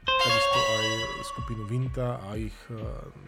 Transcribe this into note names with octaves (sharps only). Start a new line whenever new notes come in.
C5
F5
C#5
B5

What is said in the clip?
takisto aj skupinu Vinta a ich e,